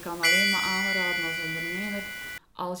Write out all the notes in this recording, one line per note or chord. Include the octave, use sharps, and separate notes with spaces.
F#6 B6 C7 D7 F#7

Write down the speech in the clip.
kan alleen maar aanraden als ondernemer, als